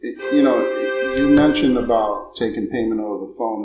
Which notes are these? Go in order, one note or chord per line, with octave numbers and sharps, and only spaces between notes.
G4 C5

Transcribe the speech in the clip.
you know, you mentioned about taking payment over the phone.